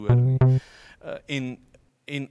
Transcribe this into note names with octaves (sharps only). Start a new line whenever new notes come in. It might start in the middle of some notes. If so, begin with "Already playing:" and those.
B2
C3
C3